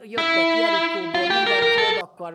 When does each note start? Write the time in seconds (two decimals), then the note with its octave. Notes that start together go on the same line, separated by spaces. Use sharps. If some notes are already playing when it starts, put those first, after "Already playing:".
0.18 E4
1.14 F4
1.30 G4
1.46 A#4
1.62 A#4
1.78 A4